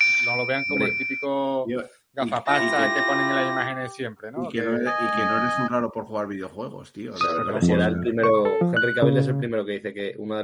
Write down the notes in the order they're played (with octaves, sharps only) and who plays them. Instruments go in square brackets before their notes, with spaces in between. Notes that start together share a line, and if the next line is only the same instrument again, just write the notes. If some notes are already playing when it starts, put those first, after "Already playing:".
[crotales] D7
[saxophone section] E4 F4 [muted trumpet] G4 [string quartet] A#6
[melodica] D#5 G#5
[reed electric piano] D#6
F2
C#6
A4
F3
F#6
C#3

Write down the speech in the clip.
no lo vean como Hombre, el típico Yo- gafapasta que, que- ponen en las imágenes siempre, ¿no? Y que, no eres, y que no eres un raro por jugar videojuegos, tío. la verdad. pero si era el primero, Henry Cavill es el primero que dice que una de